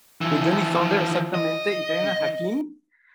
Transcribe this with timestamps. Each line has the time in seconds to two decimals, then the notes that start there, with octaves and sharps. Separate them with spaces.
0.21 E3 F3
1.34 D#5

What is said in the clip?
De Johnny Thunder, exactamente. Y traen a Hakim,